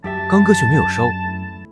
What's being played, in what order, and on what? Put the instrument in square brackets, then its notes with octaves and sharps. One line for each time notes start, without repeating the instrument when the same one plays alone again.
[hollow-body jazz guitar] F#2 G4 E5 [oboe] A5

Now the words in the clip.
刚哥却没有收。